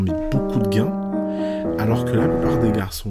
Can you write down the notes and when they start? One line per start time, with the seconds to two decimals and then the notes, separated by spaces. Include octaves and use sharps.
0.08 D#4
0.34 G3
0.60 G3
0.86 G3
1.12 D#4
1.39 D#4
1.64 E2
1.91 B2
2.17 E2
2.43 E2